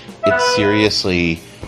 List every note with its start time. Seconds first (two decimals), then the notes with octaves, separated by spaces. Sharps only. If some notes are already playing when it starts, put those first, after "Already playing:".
0.23 E5
0.30 B3
0.37 B4